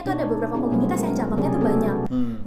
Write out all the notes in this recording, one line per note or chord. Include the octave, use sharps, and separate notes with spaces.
B2 D4 D#4 C#5
B3 C#4 E4 G#4
B2 F#3 G3 A3 C4 C5
G#3 A#4
C3 F#3 C#4 G4 G#4 D5
A3 B3 C#4 F#4 A4